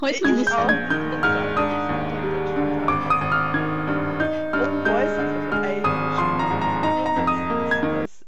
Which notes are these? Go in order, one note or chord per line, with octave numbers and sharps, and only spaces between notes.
G#3 G#6
G6
A#1
G#6
D#3 G6
G#2 F6
D4 D#6
D#2
G3
D3
G#1 D6
D#6
G#1
F6
D#3 G#6
G2
D#4 G6
G2 F6
G#3 G6
D3
G#3 F6
G#1 D#6
F3 C6
A#5
G#2
A#5
D#4 A#5
A#5
F2
D#6
A#3
G#6
D#3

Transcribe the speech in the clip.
Heute ich musst du. Ich auch nicht, muss ich sagen. Also das kommt halt ganz spontan raus. Own Voices, also eigene Stimme übersetzt, ist, dass